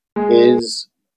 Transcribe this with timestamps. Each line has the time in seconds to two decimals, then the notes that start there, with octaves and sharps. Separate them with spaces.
0.16 G#3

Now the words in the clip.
His